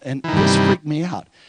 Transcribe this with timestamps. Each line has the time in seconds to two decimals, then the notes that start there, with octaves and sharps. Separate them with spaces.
0.24 E3
0.28 D#3
0.32 G2
0.37 G3
0.41 C3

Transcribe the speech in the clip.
And this freaked me out.